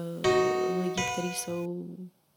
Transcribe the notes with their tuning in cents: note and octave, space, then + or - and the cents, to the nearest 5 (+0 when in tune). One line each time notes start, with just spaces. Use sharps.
D#4 +0 F#4 +0
B4 +0 F#5 -40